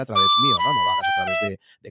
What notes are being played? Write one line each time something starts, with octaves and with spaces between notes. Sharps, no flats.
D6
B5
G5
G5
E5